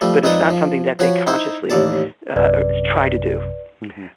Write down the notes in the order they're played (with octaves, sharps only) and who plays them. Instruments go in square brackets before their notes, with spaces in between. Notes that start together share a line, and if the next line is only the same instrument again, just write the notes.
[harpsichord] F3 G3 A3
F2 G#3 D#4 B4 D5 D#6
F3
F3 F#4 C#5 B5
D#4 E4 C5
A1 D#2 D5 A5
[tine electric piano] A#1 F#2 C3 [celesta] B4 D5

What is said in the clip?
but it's not something that they consciously uh, try to do. Mm-hmm.